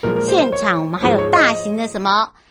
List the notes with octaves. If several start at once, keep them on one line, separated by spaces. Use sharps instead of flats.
A#2 F3 G#3 A#4
A#4
C5
C5
C#5
G#2 F3 G#3 C5
C#5
D#5